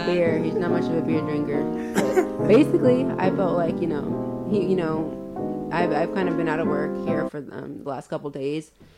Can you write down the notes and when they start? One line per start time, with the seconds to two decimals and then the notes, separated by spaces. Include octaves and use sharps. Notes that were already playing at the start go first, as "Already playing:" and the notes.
Already playing: G#3 C4 D#4 G4
0.26 B2 G3 A#3 D#4 G#4
0.68 B2 G#3 C#4 F#4
1.10 A#2 F3 A#3 D4 F4
1.53 A#3 D#4 F#4
1.96 G#3 C4 D#4 G4
2.38 C#3 E3 G#3 B3 D4
2.81 C3 F3 A3
3.23 D3 F#3 A#3 C#4
3.66 A#2 G3 B3 D4
4.08 B2 G#3 C4 E4 G4
4.51 D3 G3 A#3 D#4
4.93 G3 C4 E4
5.36 D#3 G#3 B3 D4 F#4
5.79 A3 C4 D#4 G#4 C5
6.21 A#3 C#4 F4
6.64 G3 C4 F4
7.07 G3 C4 E4 G4